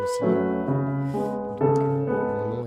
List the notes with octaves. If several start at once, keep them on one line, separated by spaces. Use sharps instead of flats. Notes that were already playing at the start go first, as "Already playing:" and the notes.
Already playing: B4
F#3 A3 C#4
C#3
G#3 B3
C#3 A4
G#3 B3